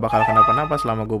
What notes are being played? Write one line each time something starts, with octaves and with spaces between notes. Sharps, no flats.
G#5
A5
E5
D#6